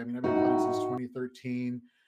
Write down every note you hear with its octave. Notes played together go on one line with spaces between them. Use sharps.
A2 D#4 F#4